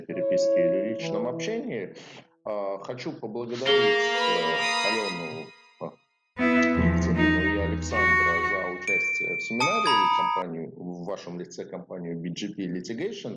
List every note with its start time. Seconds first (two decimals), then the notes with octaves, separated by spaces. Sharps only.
0.11 E4 C#5
0.99 E3
3.67 G#4 A#4 F5 G7
4.14 B4 B5
4.58 B5 D#6 C7
6.38 B3 E4
6.73 E2 F3
7.16 D#4
7.55 E2
7.93 F#4
8.87 D7
9.60 A5 D#6 C#7
9.86 A#5 B5 G#6